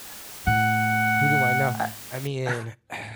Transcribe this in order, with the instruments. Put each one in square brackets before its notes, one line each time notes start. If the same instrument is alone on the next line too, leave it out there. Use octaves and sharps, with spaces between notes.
[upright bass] A2 [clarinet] F#5